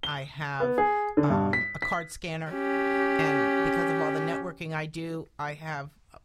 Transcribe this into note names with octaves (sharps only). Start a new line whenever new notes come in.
G7
B3
G#4
D3
G2
B6
B6
C#4 G4